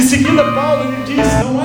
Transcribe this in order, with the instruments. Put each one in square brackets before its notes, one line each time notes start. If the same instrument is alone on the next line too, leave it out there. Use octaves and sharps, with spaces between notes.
[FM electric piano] A#2 [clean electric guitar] C5 D5 D#5
[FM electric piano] B1 B2 [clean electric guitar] D3 E3 C4 [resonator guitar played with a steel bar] A3